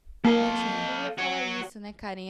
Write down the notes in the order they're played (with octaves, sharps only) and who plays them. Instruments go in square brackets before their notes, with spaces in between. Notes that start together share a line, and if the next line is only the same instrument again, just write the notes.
[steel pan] A#3 [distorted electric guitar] A4 F5
[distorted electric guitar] F#4 C#5